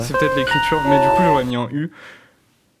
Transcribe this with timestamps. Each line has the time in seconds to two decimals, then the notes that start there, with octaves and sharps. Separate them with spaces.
0.14 C5
0.47 A#5 F#6
0.86 E4 F#4 C#5 A5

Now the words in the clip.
c'est peut-être l'écriture. Mais du coup, j'aurais mis en U.